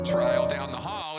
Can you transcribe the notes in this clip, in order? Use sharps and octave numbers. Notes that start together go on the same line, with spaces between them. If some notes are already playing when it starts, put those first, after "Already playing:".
Already playing: F2 D3 F3 C#5
D5
D#5
D5